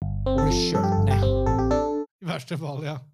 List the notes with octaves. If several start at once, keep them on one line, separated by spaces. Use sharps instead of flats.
G1
C4
A4
F3
G2 A4
G4
A4
G1
G4
C4
A1 A4
G4
D4 A4